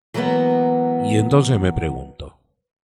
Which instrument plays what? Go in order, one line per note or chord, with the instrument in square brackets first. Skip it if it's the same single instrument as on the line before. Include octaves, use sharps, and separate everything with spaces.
[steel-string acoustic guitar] E3 F#3 G#3 A#3 B3